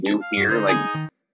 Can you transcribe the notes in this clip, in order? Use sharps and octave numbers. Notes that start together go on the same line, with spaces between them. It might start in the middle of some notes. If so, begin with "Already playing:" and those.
A5
F5
G2 F#4
D3 D#4 C5
G#4
D#3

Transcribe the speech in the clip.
do here, like